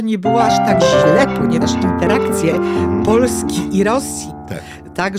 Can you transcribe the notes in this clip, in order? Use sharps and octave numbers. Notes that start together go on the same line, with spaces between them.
C3 F5
G5
G3 F5
C2 E5
C5
C2 D5
C5
G3
A#2
F2
F2
G3 A4
G3
G3 F4
F2
D2
D2
D3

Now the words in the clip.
nie było aż tak źle, ponieważ interakcje mhm. Polski i Rosji, tak. tak,